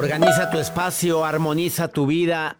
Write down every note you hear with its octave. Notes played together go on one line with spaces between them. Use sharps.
E5 F#5